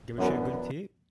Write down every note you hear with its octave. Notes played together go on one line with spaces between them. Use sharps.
F#2 E3 B3 D4